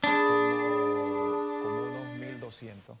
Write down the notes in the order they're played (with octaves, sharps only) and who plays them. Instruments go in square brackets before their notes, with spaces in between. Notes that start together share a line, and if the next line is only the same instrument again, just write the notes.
[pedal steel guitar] D4 [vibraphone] G#4 B5 D#6